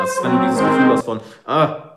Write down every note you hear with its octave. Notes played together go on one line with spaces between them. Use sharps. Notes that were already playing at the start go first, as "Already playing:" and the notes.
Already playing: C5
F#3 C4
D#3 G#3 C4 C5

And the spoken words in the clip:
Das ist, wenn du dieses Gefühl hast von, äh,